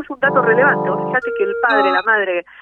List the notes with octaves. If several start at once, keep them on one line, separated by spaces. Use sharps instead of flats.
D3 F3 G3
A#4
C#4 G#5 D#6 E6